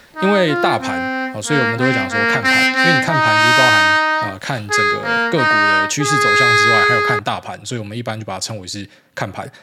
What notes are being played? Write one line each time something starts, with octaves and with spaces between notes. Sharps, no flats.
D#4
F4
C4
A#3
C4
A#3
C4
C4
D#4
G#4
A#3
D#4
G#4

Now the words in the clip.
因为大盘啊，所以我们都会讲说看盘，因为你看盘就是包含。啊、看整个个股的趋势走向之外，还有看大盘，所以我们一般就把它称为是看盘。